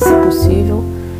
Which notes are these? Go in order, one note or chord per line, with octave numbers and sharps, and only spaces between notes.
E4 F#4 B4